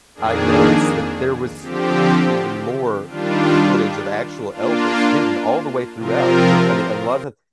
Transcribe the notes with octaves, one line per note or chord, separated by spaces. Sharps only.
F2 D#3 A#3 D4 G#4
D3 F3 C4 G4
D#3 G3 D4 F4
A#3 D4 F4
C3 F3 C4 F4 A#4